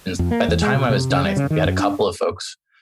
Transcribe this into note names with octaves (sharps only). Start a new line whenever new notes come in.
F2
A#3
E2
G#3
B2
C3
C#3
G3
C#3
D#3
F#2
D4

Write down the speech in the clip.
And by the time I was done, I think we had a couple of folks